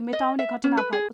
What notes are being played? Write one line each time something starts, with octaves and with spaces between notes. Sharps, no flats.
D#5
E5
C#4
B4
G#4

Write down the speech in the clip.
मेटाउने घटना भएको